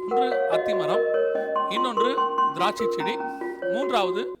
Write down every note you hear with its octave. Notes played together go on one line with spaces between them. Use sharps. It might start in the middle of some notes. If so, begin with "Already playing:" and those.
Already playing: F#4
A#4 F#5
C#5 F5
F#4 D#5
F#4 D#5
A#4 D#5
A#4 C#5
C#4 D#5
C#4 C6
F4 C6
A#4 C6
C#4 C6
C#4 C6
F4
A#4
C#4 A#5
C#4
F4
C#5
F#4
F#4